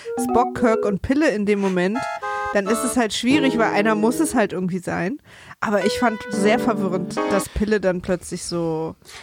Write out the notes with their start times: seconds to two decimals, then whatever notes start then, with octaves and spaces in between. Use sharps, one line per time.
0.04 A#4
0.17 B3
0.29 F#4 F#5
0.57 B4
0.73 G#4
1.95 E5 F5 G#5 A5
2.22 G#4 C5
2.66 A3 D4 A4 E6
3.30 E3 D#4 E4 G#4 A#4
5.81 B4
6.33 D3 G3 A3
7.17 C4 D4 D#4 G#4 C#6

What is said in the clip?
Spock, Kirk und Pille in dem Moment, dann ist es halt schwierig, weil einer muss es halt irgendwie sein. Aber ich fand sehr verwirrend, dass Pille dann plötzlich so.